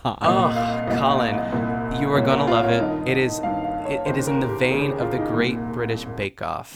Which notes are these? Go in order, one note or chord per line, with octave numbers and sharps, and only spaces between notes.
C2 A#2 D#5
F5
C2 A#2 D#5
C2 A#2
C2 A#2 C#5
A#4
F4
C#5
G2 D#3 D#5
G2 D#3 F5
F5
C#5
D#2 C#3 C5
A#4
G4
D#2 C#3 G#4
G4
F4
D#4
C2 A#2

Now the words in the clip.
Oh, Colin, you are gonna love it. It is it, it is in the vein of the Great British Bake Off.